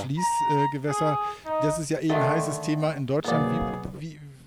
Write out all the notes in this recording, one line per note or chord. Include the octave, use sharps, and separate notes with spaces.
A#5
G#4
D#4
D3 D#3 A3 C6
B1 C3 D#3 F#3 A#3 B3 G#4 D5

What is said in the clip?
Fließgewässer. das ist ja eh ein heißes Thema in Deutschland. Wie, wie,